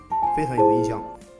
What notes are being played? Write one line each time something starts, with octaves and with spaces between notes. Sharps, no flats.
A5
G#5
E4 G#4 C5 A5